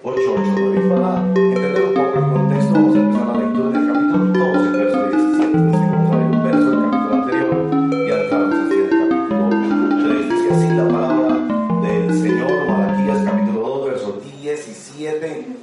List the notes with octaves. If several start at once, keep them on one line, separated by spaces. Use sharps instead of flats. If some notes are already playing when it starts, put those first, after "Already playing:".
G4
G3
G4
F#3
B3
F#3
G4
B4
G4
C4
D3
G3
G#3
D#4
G#3
A#3
A#3
A#3
D4
D4
F#3
F#4
D4
C5
C4
D#4
D#4
E3
G3
E3
A#3
A#3
D4
A3
C4
C4
E4
D#3
C#4
B4
B4
D4
E4
G4
E4
C4
G#3
E4
D4
D4
B3
F4
E3
F4
B3
D#4
B3
A3
F3
F3
D#4
F#4
F#4
G3
G3
G3
G#3